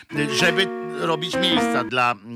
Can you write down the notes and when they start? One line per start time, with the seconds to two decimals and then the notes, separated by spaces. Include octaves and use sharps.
0.10 E4
0.15 A3
0.28 F#4
0.39 A#3
0.45 F#4
1.32 C4 E4
1.52 B3
1.57 A#3